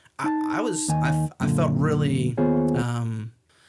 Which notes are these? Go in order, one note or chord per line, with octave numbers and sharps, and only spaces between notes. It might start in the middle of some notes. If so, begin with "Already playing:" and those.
D#4 A5
D#2 D#3 D#4 G#5
F#2 A#2 D3
D#2 B3 F4 G#4 C5 C#5